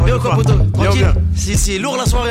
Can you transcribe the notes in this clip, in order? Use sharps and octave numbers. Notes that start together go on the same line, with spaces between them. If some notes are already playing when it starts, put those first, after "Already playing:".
Already playing: B2
C3
C3
G2
G2
F#2
F2
E2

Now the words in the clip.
bien ou quoi, poteau Tranquille. Si, si, lourd la soirée.